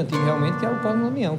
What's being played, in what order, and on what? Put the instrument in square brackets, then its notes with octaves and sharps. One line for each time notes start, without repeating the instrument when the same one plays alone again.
[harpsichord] A#2 [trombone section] A#3 B3 [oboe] D4 [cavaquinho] C#5 C6 C#6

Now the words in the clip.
antigo realmente, que era o Cosme Damião,